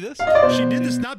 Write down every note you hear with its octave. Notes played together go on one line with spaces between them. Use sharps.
F5
D#5
D5
B2 C5